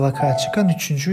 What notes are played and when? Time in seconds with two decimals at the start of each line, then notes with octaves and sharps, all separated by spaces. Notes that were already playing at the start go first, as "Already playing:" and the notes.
0.13 A5
0.20 F#5
0.26 E5